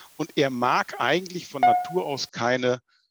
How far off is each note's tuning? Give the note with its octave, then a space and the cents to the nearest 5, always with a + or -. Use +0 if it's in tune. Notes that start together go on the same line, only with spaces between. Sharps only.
F#5 -40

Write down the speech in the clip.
und er mag eigentlich von Natur aus keine